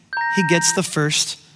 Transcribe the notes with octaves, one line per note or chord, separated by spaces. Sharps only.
A#5 G6 A#6